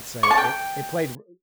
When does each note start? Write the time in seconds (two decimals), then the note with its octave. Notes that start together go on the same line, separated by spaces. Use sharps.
0.23 C#6
0.30 A5
0.38 G5